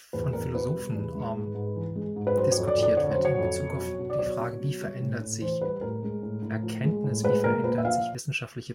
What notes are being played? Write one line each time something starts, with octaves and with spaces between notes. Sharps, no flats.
E2 B4
E2 A#4
B2 B4
G3
E2
G#3
G#2
G#2
E3
G#3
G#2
B4
F#3 C5
F2 C#5
D5
F2 D5
D3 C#5
C5
F#3
C#5
F2
B2
F#3
B2
D5
F#3 C#5
B2
F#3
G3
A2
A2
E3 C5
G3 B4
A2 A#4
G#3
A2
A2
F3
G#3
A2
G#3 B4
A#2 A#4
A#2 B4
E5
F3 F5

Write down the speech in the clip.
von Philosophen ähm, diskutiert wird in Bezug auf die Frage, wie verändert sich Erkenntnis, wie verändern sich wissenschaftliche